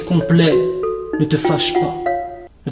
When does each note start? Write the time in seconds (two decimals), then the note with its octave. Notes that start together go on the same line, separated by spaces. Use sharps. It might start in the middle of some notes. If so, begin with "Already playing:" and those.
Already playing: A4
0.21 C#5
0.52 F#4
0.83 A4
1.13 D#4
1.45 F4 G5
1.75 F4 F#5
2.06 C#5 F5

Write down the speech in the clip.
complet Ne te fâche pas, ne